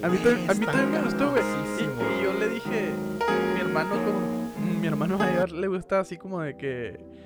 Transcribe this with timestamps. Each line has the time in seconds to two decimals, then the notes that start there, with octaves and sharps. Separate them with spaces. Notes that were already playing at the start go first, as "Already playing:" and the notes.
0.08 F2 D#3 A#3 G#4
0.62 A#4
0.73 F2 D#3 G#3 C#4 F#4 C5
1.36 G#3 D#4 G#4 A#4 C5
2.00 F#3 C#4 G#4 A#4 C5
2.65 G#2 D#3 F#3
3.21 A#4
3.28 G#2 F3 A#3 C#4 F#4 G#4
3.92 F3 A#3 D#4 A#4 C#5
4.56 F#2 D#3 G#3
5.20 D#3 A#3 C#4 G#4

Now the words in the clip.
A, mí, a mí también me gustó, güey. Y, y, yo le dije, mi hermano como mi hermano mayor le gusta así como de que